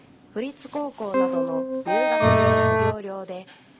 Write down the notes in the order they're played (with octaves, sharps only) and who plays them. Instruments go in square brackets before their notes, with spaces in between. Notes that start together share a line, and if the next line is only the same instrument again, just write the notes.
[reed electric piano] C4 C5
[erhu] D#4 [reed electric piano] G5
[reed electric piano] F#2 A#2 D6 [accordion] A3